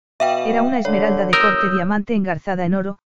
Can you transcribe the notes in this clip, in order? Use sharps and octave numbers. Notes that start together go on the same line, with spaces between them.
B2 E5 F5 G5
D3 C#5
G1 A#4 D#6 E6 G6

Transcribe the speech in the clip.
Era una esmeralda de corte diamante engarzada en oro,